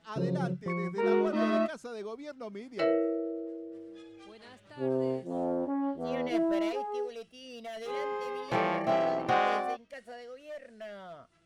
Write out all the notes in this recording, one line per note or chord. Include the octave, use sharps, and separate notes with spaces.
C#3 F3 F#3
F3 C#6 C#7
G#3 F#4 A#4 A#5
A3 D#4 F4 D#5 E5
E4 A#4 B4 C#5 E5
C3
F2
C#4
E2
E4
G#4
G#4 C5
E3 F3 G3 A4 C#5 D5
B1 C4 C#4 G4 E5
G#3 C4 F#4 C5 D5 F#5